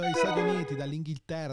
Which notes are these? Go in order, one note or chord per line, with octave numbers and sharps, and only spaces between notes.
F#5
B4
F#5
G#4